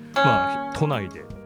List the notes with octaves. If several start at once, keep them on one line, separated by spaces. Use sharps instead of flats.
C#4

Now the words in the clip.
まあ、都内で